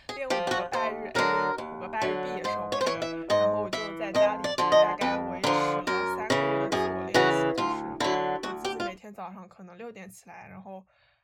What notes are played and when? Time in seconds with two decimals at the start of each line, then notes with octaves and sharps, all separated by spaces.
0.09 G#4
0.30 F3 G4
0.47 G4
0.51 F#4
0.73 D#2 C5
1.15 D3 F#3 A#4
1.58 D#2
2.02 D3 F#3
2.44 G#2 C5
2.72 C#5
2.81 C5
2.86 E3 C#5
3.02 E5
3.30 G#2 D#5
3.73 E3 E5
4.15 F2 D#5
4.44 D5
4.58 D3 F3
4.72 D#5
5.01 F2 B4
5.44 D3 F3 A#4
5.87 F#2 A#4
6.30 C#3 E3
6.72 F#2 G#4
7.14 C#3 E3 F#4
7.58 D2 F4
8.00 D3 F#3 E4
8.43 D2 F#4
8.65 G4
8.80 F4